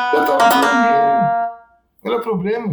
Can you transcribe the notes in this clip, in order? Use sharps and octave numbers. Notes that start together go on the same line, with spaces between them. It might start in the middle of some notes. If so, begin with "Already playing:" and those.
Already playing: B3
A#3
B3
A#3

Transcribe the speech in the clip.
Já tava tudo ali. Qual é o problema?